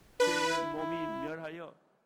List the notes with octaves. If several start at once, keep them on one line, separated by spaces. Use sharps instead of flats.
D4 B4
E4
E4